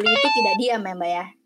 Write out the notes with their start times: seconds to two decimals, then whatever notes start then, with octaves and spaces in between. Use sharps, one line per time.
0.06 F5
0.16 C#5
0.25 A5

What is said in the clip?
peduli itu tidak diam ya mbak ya